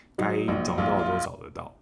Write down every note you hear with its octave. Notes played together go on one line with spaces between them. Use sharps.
F#3 D#4
A#1 D#4
A#1 F4
F4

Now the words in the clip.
该找到的都找得到。